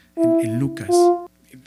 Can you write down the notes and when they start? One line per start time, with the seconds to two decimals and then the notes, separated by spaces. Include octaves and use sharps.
0.18 E4
0.89 F4